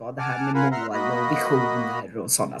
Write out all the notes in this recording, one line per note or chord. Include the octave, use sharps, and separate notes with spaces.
F#5 G#5 A5 D6 F6
F4 A#4 F5 F#5 G#5 B5
E5 F#5 A#5 C6 F6
A#3 F#4 D#5 B5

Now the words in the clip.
var det här med mål och visioner och sådana